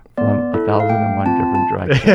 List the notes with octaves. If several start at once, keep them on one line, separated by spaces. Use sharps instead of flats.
B3 D5
E4 A4
F5
A3 G5
C4 F4 A5
A5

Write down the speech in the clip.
from a thousand and one different directions.